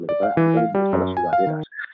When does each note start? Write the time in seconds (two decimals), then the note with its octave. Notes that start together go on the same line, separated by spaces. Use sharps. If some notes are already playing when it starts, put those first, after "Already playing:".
0.09 D5
0.23 F5
0.37 E3
0.57 F5
0.75 G3
0.93 F#2
1.17 G#5
1.33 F5
1.47 D#3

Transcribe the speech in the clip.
Lo que pasa, a mí también me gustan las sudaderas